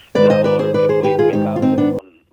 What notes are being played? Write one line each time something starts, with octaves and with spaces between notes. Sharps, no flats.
G#2 D#3 B4 D5
C5 D#5
B4 D5
G#4 C5
B4 D5
G#4 C5
G4 B4
F4 G#4
G#2 D#3 D#4 G4
F4
C4 D#4
B3 D4